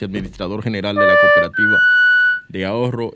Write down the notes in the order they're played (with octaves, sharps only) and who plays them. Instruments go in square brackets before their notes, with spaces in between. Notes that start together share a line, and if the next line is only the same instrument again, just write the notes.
[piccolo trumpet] D5
F#6